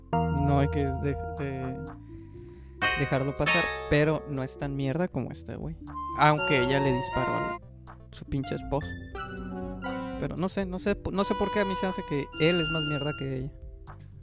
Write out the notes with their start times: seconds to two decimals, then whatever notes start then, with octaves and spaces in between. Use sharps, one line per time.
0.13 E2 A#4 F5 F6
2.82 F#4 C5 D#5 F#5
3.46 A4 C#5 D#5 G#5 A#5
5.92 C6
6.38 F#3 A5 F6
6.71 A#5
7.12 F4 D#5 F6
8.44 B1 F5
8.81 F2 A6
9.15 F#2 B2 F#3 G4 E6 F#6
9.51 C#4 F#4
9.82 C4 F#5 B5 F6
11.19 B4
12.36 F6